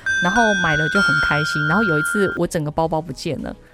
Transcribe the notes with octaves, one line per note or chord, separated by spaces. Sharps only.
G6
F#6
F6